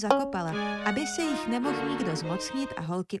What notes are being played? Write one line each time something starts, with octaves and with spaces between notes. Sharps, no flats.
C#4
G#3 D5 G#5
F#5
D#4 F4
D3 A#3 F#4
D#4 C5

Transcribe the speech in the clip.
zakopala, aby se jich nemohl nikdo zmocnit a holky